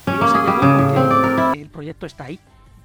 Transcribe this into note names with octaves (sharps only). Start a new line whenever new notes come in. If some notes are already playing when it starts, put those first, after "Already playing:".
C#4
A#3
G#4
G3
C#3
A2
C4
D5
A#4
E4